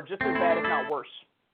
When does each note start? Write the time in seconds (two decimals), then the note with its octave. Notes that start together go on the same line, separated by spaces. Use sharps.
0.21 A3 C4
0.35 C4 E4
0.50 D4
0.64 E4 A4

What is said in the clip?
just as bad, if not worse,